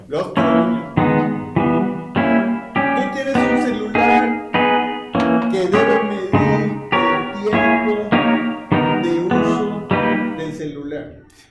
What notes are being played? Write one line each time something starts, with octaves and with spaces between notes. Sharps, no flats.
E3 A#3 C#4 E4
D#3 G#3 B3 D#4
E3 G3 B3
G3 A#3 C#4 E4
G3 C#4 G4
B3 D#4 G4
A#3 D#4 G#4
B3 D#4 G#4 B4
E3 A#3 C#4
G#3 C#4 G4 C#5
C#3 G#3 D#4 G4
B3 G4 A#4 C#5
A#3 E4 G#4 C#5
A#3 D#4 G4 A#4 C#5
D#3 G3 B3 D#4 A#4
E3 G#3 B3
G3 A#3 D#4 G4 B4